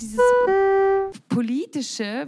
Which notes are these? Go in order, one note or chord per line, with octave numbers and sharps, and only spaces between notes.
B4
G4